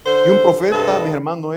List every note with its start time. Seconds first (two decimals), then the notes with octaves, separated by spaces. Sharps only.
0.05 D3 C5
0.71 G2 C3 G#3 A4 B4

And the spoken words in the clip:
Y un profeta, mis hermanos,